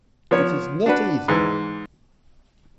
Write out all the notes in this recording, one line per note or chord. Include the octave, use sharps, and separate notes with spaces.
F3 B3 C#5
D4 F#4 B4
G#2 E3